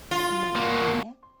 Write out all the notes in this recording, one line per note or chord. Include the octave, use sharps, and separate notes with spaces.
F4
A#3 F#4